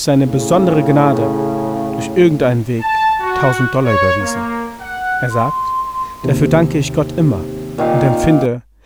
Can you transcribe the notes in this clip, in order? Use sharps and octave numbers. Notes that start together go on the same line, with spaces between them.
A2 C#3
A5
F#4
C#5
A#3
F#5
C6
D#2 C3
A#2 D#3 F5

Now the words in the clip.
seine besondere Gnade, durch irgendeinen Weg, tausend Dollar überwiesen. Er sagt, dafür danke ich Gott immer und empfinde